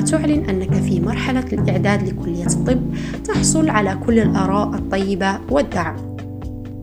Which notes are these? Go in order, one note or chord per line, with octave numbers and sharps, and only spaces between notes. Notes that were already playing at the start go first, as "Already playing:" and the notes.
Already playing: D3 G3 A#3 D4
D3 G3 B3
C3 E3 G#3
D3 F3 A#3
D3 G3 B3 D4
E3 A3 C#4